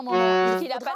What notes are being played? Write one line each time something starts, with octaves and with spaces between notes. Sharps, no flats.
F#3 F#4